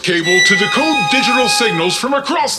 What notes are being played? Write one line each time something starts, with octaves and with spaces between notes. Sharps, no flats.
B6
G#5 D#6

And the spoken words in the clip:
cable to decode digital signals from across